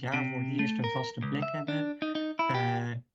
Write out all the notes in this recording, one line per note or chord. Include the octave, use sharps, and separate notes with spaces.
C3
A3
A#4
C#2
E5
D4
D#4
D#4
E4
G4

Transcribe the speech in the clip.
jaar voor het eerst een vaste plek hebben uh,